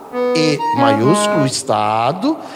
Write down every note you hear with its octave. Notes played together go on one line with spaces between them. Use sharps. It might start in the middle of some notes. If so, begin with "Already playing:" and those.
B3
A#5
C#4
G#3